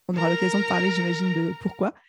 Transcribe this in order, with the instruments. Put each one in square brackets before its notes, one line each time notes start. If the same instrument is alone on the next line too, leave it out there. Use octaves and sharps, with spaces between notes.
[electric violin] A#4 A#5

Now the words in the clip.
On aura l'occasion de parler, j'imagine, de pourquoi,